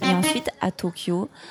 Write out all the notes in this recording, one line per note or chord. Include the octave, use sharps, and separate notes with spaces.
C4
D#4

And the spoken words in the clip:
Et ensuite, à Tokyo,